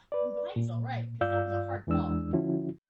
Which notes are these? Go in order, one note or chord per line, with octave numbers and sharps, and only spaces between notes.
B4 D5
A#2
G2 F4 D5 F5 E6 G6
E2 E3 G#3 D4 E6
D3 F3 C#4 E4 F#4